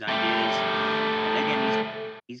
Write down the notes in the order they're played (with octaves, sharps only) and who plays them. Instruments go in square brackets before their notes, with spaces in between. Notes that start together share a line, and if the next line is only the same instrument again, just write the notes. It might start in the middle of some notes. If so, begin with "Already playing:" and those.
[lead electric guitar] A3 G4